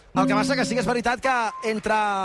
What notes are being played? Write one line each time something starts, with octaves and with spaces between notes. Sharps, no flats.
E3 C4 C#5
C6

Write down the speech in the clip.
El que passa que sí que és veritat que entre